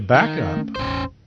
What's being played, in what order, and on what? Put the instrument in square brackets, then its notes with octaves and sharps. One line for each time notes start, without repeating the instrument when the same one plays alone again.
[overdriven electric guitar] D#3
[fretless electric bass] A3 C4 C#4
[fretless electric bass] E1 A1 [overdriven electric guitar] C#4 C5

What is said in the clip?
back up